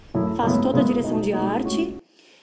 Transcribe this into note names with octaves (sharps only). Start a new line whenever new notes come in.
F#2 E3 A3 E4
F#2 C#3 G#3 B3 E4
F#2 C#3 G#3 B3 E4
B2 G#3 D#4 G#4
B2 G#3 D#4 G#4
A2 G#3 C#4 F#4